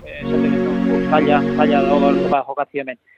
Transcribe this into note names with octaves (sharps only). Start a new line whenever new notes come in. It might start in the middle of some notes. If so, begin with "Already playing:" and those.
C#3 F#3 A#3 C#4 C#5
F4